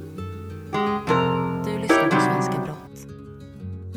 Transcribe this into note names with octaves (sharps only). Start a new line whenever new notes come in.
G#3 G4
F2 C3 A#4 A#5
E4 G4 A#4 C#5 D#5
C3 F#3 G3 D#4